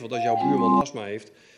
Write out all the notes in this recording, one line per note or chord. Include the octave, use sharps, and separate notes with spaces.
F5
G5
G3 C4 F4 G#5
C6